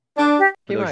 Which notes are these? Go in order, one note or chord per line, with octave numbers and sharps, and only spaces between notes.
D4
G4